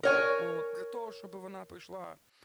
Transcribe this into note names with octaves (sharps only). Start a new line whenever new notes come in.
A#4 C#5 G#5